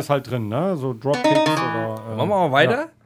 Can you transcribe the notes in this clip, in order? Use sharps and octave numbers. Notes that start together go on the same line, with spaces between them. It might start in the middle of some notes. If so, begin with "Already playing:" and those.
B3
D#4
D#4
D#3
E3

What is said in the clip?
ist halt drin, ne? So Dropkicks oder. Äh, Machen wir mal weiter.